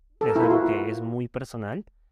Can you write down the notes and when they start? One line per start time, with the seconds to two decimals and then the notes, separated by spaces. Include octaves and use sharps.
0.21 A4
0.28 A#4
0.36 E4
0.43 F4
0.50 F#4